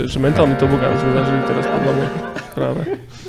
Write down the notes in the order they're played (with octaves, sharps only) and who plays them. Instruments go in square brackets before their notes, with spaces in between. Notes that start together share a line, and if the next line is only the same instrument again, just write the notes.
[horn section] F3 G3 G#3 A#3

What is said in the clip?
že mentálny tobogán sme zažili teraz podľa mňa práve.